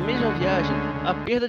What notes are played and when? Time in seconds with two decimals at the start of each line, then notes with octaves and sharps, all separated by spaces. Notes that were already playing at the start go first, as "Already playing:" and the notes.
Already playing: D2 D3 G#3
0.15 F#4
0.41 D2 D3 G#3 C#4
0.94 D2 D3 G#3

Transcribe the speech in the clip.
mesma viagem, a perda